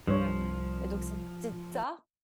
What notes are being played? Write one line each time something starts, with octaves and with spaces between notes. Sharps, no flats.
C2 G2 F3 C#5